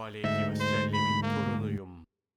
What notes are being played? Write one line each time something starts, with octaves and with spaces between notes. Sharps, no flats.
D2 G#2 D#4 E5
C5
B5
A#3